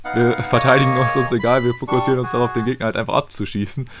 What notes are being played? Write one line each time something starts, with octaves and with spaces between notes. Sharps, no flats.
B3 D#4 F5 F#5
A#3 G#4 C#5 D#5
B5
G3 D4 C#6
F#4 G#4